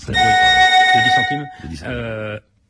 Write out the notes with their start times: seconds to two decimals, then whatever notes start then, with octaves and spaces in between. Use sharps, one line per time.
0.12 F#5 A#6